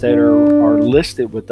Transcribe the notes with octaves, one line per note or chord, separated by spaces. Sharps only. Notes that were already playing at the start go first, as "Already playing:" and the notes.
D4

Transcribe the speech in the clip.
that are are listed with